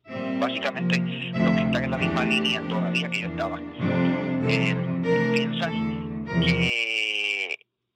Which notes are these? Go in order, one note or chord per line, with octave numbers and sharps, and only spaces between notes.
A#2 G3 C4 E5
C3 F3 A#3
D2 C3 F3 A3 E5
E2 E3 A3 D4 G4
C3 F3 A#3 D4
E2 E3 A#3 D4
F2 C3 G3 D4
F2 C3 E3 G3 A4
C3 E3 A3 D4 A#4
E2 D3 A3 A4
E2 C3 F3 A#4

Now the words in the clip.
básicamente los que están en la misma línea todavía que yo estaba, eh, piensan que,